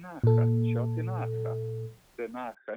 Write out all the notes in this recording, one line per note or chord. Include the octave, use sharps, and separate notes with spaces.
A#2 A4